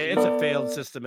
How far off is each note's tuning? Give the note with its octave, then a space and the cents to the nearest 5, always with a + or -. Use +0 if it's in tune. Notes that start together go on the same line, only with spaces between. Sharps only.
B3 +0 A4 +45 D5 +0